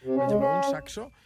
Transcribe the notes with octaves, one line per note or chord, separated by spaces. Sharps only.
C3
C#4
G#3
C#4